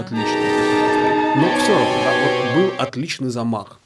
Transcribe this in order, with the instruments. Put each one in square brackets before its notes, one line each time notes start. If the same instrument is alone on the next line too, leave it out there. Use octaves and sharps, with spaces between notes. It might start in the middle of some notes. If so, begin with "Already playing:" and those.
[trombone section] F#2 B2 G#4 [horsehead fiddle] D#4 A5 [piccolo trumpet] G4 [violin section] A#5
[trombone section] B2 [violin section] C4 G4 C#5 [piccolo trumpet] G#5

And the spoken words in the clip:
отлично, отлично, что стоит. Но все равно, да, вот был отличный замах.